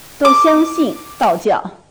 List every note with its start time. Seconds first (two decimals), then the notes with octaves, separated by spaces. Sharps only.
0.25 D6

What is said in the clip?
都相信道教，